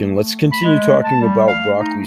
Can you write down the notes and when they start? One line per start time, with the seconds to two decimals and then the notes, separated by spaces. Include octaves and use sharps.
0.52 B5
0.63 G#3
1.04 A5
1.21 G3
1.47 F5
1.76 D#4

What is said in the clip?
and let's continue talking about broccoli